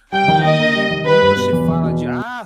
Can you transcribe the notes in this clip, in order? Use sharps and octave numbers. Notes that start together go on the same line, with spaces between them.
G3 G5
D#3
A#3 D#5
A#3
G3
D#3
G3 B4
G2
B2
E2
E2
B2